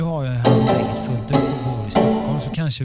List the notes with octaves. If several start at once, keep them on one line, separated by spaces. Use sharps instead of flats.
B2 E3 F3 A3 C#4 G4
A1 G3 E5
D2 C#4 G#4 E5
E3 F#3 G3 A3 D4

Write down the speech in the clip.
har ju han säkert fullt upp och bor i Stockholm, så kanske